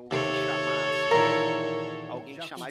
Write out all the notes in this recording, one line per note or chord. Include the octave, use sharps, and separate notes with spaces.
D#2 C3 A4 C#5
E2 A#2 D#3 E4 A#4